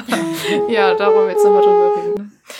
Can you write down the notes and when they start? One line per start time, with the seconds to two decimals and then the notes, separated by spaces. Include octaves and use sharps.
0.14 E4
0.45 G#4
0.75 A4
1.05 A4
1.36 G#4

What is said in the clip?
ja, da wollen wir jetzt nochmal drüber reden. Ne?